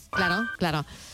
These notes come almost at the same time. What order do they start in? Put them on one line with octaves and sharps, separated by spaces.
D6 F#6 G6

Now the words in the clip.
Claro, claro.